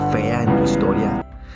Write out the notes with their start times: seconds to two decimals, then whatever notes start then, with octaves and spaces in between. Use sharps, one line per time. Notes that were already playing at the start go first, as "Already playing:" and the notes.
Already playing: G1 G2 D3 F#5
0.46 C#2 C#3 E3 G3 B3 F#5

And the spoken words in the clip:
fea en tu historia,